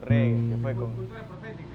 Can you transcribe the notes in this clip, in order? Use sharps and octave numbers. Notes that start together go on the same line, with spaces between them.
A#2